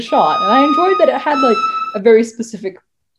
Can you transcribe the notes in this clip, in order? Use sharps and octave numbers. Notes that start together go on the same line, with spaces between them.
D#6
E6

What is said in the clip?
shot. And I enjoyed that it had like a very specific